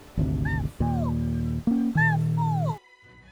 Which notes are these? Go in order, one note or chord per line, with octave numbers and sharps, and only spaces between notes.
G#1 D2 C3
D#2 A#2
A#3 C#4
A#2 D#3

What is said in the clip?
：“夸父，夸父！”